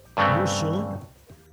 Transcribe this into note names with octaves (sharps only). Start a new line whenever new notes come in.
G2 C#3 A3 B3 C4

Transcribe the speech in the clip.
mucho